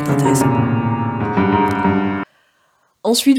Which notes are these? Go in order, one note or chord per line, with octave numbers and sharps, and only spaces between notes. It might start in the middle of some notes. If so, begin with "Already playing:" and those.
Already playing: D3
C#3
C3
A#2
A2
G#2
G2
G#2
G#2
G2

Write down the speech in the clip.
être intéressant. Ensuite,